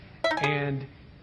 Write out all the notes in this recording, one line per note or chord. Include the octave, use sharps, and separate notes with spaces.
E5
D#4
G#5
G#4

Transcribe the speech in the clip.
And